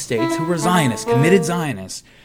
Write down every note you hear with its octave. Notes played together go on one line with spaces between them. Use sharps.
E4
A3
A#3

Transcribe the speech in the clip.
States who are Zionists, committed Zionists,